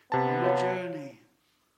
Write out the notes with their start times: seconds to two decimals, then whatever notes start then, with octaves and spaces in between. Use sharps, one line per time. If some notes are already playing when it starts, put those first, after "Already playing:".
0.12 C3 B3 A5
0.42 F#4 C#5 F5